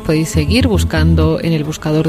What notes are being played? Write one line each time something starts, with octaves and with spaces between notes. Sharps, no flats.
E2
E2
F2
E2
E2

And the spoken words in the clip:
podéis seguir buscando en el buscador